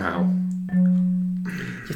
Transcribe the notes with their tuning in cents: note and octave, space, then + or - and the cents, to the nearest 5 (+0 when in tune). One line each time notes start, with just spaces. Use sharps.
F#3 -25
F#3 -35